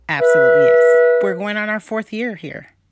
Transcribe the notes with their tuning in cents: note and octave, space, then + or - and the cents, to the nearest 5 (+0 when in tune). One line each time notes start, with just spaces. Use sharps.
B4 -25 E5 +0